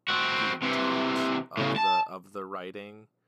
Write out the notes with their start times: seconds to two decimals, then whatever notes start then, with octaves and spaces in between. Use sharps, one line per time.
0.08 C4 F#4
0.62 C3 E3
1.57 A2 C#3
1.76 A5